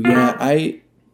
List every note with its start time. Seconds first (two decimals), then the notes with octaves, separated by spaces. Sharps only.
0.05 F4
0.10 A4
0.15 A#3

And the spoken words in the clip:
Yeah, I